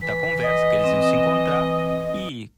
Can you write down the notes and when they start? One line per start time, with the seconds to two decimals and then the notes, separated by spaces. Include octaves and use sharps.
0.01 E3 B6
0.42 D#5
0.84 C4